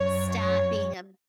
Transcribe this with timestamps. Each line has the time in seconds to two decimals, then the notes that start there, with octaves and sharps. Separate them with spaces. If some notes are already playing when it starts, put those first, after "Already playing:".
Already playing: F#2 C#5
0.31 C#5